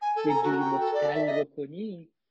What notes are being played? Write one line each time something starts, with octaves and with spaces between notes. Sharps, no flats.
G#5
A4
A#5
F#4
G5
A4
D5
E5
D#5